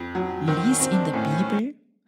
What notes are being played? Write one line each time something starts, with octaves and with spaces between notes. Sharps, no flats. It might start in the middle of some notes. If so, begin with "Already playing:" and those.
Already playing: F2
F#3
D#3 C4
C#4
C4
D4
A2 C#4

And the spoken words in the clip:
Lies in der Bibel,